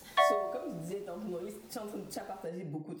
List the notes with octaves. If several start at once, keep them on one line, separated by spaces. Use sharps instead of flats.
D5 E5 F#5 C#6 A6